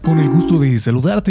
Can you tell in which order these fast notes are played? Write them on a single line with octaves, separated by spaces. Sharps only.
D#4 G5 F#4 E4 C#4